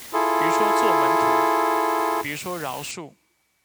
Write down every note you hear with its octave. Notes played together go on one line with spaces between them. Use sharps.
E4 F4 G#4 A4